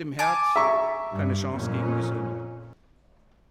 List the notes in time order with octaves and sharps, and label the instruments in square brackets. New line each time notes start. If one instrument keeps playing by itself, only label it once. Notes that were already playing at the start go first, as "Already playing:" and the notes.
[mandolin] G#5 A5 D6
[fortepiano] E5 A#5 C#6
[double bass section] G2
F2 A#2 C#4